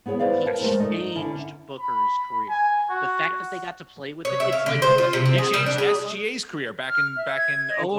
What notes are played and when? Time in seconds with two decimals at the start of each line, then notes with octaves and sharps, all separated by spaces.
0.06 B3 E4 G#4 C#5
0.19 E4 B4 C5 D5 F5
0.46 A#4 C#5 E5 G5 A5
0.61 G#3 A3 A#4 C5
0.80 D#4 A4 D5 D#5
1.15 D3 C#4 E4
1.79 B5
2.50 G#5
2.90 F#4
4.25 C#5
4.40 E5
4.52 F5
4.66 D3
4.82 C5
4.98 F4
5.13 C3
5.25 C4
5.38 G#4
5.54 G3
5.66 D4
5.78 G#4
6.89 F6
7.17 E5
7.37 G#6
7.69 D#5